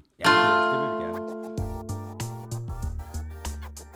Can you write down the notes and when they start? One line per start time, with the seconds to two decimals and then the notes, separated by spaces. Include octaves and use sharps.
0.24 A3 F4